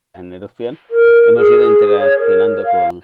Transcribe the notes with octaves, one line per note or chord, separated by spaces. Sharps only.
A#4
G#4
C#5
A#4
F5